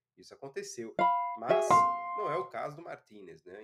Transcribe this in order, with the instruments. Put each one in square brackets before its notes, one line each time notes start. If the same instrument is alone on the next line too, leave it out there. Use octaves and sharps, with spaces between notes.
[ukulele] F5 B5
F#4 G#4 E5
[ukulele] F5 [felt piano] C6